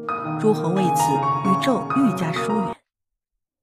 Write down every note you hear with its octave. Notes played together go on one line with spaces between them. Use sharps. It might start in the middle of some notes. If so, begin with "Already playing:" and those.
Already playing: D#3 A#3
D#6
D#3
A#3
G#5
C#3
A#5
C#3
C#6
C#3 C#6
C#3
D#6
F#3
A#3 D#6
A#5